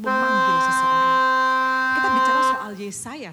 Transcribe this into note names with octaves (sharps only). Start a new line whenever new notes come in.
C4 C5